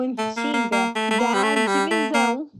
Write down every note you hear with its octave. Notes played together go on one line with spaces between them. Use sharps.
A3
A#3
A#3
A#3
A3
A3
A#3
G3
A3
A3
G3
A3
A#3